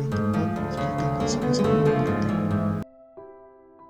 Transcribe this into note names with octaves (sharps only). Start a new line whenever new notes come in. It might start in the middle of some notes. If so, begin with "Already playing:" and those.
Already playing: A3
G#2
F3
D2
C#3
D2
D2 A#3
D2 B3
G#3
C#3 A3
F3 A#3
G#2
E3
G#2